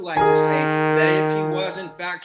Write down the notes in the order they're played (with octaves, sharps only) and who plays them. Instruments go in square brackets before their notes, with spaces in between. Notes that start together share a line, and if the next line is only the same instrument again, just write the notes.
[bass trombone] D#3 [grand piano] G#4 A#4 G#5